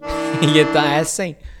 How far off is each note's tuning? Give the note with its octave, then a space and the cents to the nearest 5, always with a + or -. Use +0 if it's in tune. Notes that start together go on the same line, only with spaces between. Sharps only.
E3 -25 A#3 -20 D4 +0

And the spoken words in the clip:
e então é assim.